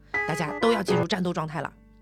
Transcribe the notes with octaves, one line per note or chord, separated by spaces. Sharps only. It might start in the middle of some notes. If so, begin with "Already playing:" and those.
G#4 G#5 B6
D4 G#4
F4 B4
G2 B2 F#3 G#4